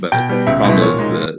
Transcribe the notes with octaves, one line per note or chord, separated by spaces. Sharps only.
B2 G5
G3 B3
C#2 E5
B2 G#3 B3 E4
A#2 C#5
G#3 D#4